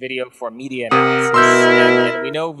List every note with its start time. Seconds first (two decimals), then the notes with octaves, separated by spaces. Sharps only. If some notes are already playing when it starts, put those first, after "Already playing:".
0.91 C3 A#4 F#5 D#6
1.34 B2 E4 C6 E6 G6